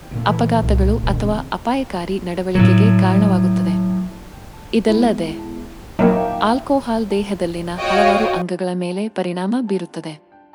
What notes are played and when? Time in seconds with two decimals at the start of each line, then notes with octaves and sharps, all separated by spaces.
0.11 D2 A#2 A3
0.28 E3
0.63 C2
1.03 D#1 C2 D3
1.21 D3 E3 C4
2.55 A2 F#3
4.88 G#3 B3 E4
5.99 F#3 A#3 D#4 E5 G5 D6
7.78 F#4 C#5 D#5 F5 G5